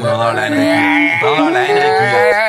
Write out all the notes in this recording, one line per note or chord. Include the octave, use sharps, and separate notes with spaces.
D5
D5
F#4
D4
C#4
D4
A4
D4
E4
F#4
G#4
A4
B4